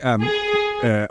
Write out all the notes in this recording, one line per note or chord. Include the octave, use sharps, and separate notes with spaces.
G#4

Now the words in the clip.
Um. Uh.